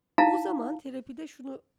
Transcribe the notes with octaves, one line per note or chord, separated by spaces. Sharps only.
D#4 E4 F5 A5 A#5